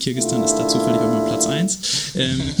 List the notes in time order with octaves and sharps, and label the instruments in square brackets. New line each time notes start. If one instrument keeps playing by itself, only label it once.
[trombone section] D#2 A#2 A3 D4 E4 F4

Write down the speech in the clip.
Kirgistan ist da zufällig immer Platz 1. Ähm,